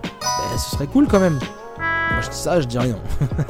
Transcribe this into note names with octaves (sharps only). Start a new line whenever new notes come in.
D#5 F#5 B5
C#5
E4